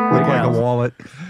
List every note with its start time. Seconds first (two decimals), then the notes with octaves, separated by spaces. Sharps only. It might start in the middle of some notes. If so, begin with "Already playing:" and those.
Already playing: A3 B3
0.11 E3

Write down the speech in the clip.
Look Big like Al's. a wallet.